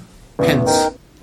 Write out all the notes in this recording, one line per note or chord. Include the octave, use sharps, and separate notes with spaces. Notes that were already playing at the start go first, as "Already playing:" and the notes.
A1 E2
D#4 A#4 G5